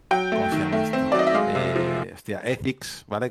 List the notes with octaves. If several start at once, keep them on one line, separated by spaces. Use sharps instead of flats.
F#3 G5
A3
D#3
A3
C4
F#3 D5
D#5
E5
G#3 F5
C3
F3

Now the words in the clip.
¿Cómo se llama esto? Eh, hostia, Ethics, ¿vale?